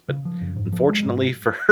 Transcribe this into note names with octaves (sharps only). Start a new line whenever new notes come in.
C#3
F3
F#2
G#2
F3
G#3
G#2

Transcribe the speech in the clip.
But unfortunately for